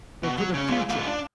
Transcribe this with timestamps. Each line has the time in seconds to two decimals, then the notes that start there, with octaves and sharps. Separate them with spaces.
0.23 B2
0.38 F#3
0.54 C#3 C#4
0.69 G#3 F4
0.89 G#2 F4
1.07 D4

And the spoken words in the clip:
but for the future